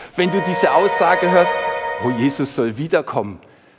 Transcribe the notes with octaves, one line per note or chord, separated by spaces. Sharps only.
A#4 B4 C#5 D#5 F5 F#5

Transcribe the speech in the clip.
wenn du diese Aussage hörst, oh, Jesus soll wiederkommen.